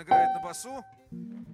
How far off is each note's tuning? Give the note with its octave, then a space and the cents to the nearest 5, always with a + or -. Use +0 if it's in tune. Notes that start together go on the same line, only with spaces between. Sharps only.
G5 -30